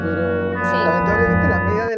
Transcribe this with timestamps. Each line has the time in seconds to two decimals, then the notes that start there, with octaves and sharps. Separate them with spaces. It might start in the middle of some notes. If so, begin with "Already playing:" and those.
Already playing: F#2 A#2 F3 A#3 C#4 F#4
0.53 A#2 F3 B3
1.01 F2
1.13 F#2
1.26 F2 G#2
1.50 F#2